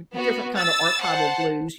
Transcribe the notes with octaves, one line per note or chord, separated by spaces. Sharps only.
B3 F#4
E6 A6
C5 F#5 A5